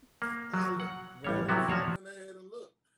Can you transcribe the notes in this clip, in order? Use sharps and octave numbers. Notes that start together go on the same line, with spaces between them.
A#3
F#3
F#5
A1 G3 C#5
C3 F#3 B3 E4 F#4
F3 F#4 C#5 D5